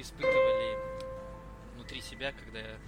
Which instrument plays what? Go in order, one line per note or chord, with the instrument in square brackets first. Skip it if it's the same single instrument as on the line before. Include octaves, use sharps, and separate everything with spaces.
[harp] C5 C7